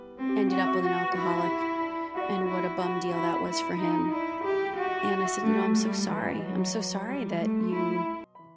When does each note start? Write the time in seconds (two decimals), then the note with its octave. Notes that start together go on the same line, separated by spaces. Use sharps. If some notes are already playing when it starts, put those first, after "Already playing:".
0.18 C4
0.51 F#4
0.84 F#4
1.17 E4
2.15 F#4
2.47 E4
2.81 F#4
3.13 E4
3.47 E4
3.79 D#4
4.12 E4
4.44 G4
4.77 F#4
5.42 A3
5.76 G3
6.09 E3
6.42 F#3
7.06 G3
7.40 A3
7.73 E4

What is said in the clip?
ended up with an alcoholic and what a bum deal that was for him. And I said, you know, I'm so sorry. I'm so sorry that you